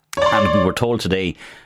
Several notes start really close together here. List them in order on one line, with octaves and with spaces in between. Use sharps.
C#5 D5 C6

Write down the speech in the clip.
And we were told today